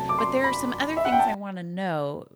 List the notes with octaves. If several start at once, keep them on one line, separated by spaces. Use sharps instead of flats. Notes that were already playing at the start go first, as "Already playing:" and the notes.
Already playing: C3 F#3 A3 A5
D6
C6
B5
E5
F#5
G5
A5